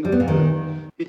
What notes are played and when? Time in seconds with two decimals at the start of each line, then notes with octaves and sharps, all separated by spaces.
0.05 G3
0.12 B3
0.20 A#2
0.28 D#3